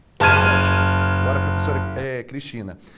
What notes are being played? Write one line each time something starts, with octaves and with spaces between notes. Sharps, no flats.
F#1 A5 F6 G#6 D#7